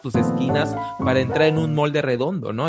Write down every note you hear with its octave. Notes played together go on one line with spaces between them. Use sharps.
A#2 D#3 F3 A3 B3 C4
A1 D4 G4 A4 C#5 F#5
F5 B5
F2 G#2 C3 B5 C#6
A#4 B4 F#5 A5
A#2